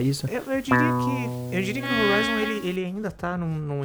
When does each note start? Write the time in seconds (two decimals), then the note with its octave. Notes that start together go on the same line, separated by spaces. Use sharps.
0.71 B2
1.81 C#4